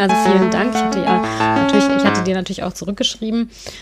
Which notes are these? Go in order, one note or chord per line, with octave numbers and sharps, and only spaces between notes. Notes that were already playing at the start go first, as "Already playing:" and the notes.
A3 G#5
F#3
A3
A3
A3 F#5
C#4
A3 G#5
A2
A2 A5
C#4
C#4
C#4
G#2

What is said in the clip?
Also vielen Dank. Ich hatte ja natürlich, ich hatte dir natürlich auch zurückgeschrieben.